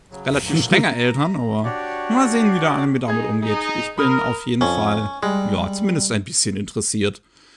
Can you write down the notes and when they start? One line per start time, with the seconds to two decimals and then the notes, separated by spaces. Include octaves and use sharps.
0.11 C#3 F#3
0.43 D3 E3 F#3 A#3
0.75 A#5
1.64 D4 F#4 G4 C#5 D5
3.08 D#4 G#4 G#6
3.43 D#4 G#4
3.98 A#4 B5 D#6 F6
4.61 F2 C#4
5.23 G3 G#3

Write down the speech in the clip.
relativ strenger Eltern, aber mal sehen, wie der Anime damit umgeht. Ich bin auf jeden Fall, ja, zumindest ein bisschen interessiert.